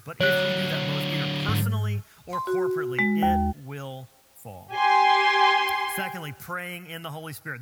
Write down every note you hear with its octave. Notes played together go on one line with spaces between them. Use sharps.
D3 F#3 C#5 F#6
G#2
C6
F#4
G#3
D#2
G4 G#5 C6